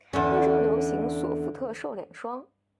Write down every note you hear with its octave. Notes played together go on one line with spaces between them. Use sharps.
E2 D3 C#4